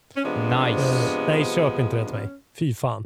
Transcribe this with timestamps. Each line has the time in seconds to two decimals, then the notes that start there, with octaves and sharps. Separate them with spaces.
0.16 C#4
0.24 C3 F3 G#3 B3 D4
2.04 D4
2.13 C#4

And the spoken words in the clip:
Nice. Eh, nej, köp inte det till mig. Fy fan.